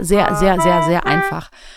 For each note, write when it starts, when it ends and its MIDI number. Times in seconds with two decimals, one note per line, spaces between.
0.13 0.47 56
0.58 0.87 64
1.05 1.28 67